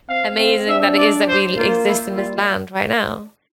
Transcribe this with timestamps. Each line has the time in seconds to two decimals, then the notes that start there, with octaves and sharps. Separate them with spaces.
0.09 C4 F5
0.38 C4
0.68 D4 E5
0.97 D5
1.28 C5
1.57 A#3 F4
1.86 E4
2.16 G3 F4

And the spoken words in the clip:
amazing that it is that we exist in this land right now.